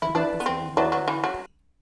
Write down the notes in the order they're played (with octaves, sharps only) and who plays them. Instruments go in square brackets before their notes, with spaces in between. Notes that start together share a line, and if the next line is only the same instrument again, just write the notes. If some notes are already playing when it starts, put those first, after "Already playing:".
[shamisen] E4
[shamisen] D4 [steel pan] E4 B4 D5 A5
[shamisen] B3
C4
[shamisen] F#3 [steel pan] E4 B4 D5 A5
[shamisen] F#3
E3
F#3